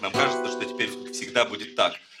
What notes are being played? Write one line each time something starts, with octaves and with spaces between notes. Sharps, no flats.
B3 E4 F#4 G4 B4 C5